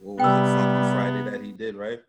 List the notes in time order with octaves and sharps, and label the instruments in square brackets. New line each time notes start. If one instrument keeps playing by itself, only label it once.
[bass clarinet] C3 [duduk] G3 [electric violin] B3 [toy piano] G5 E6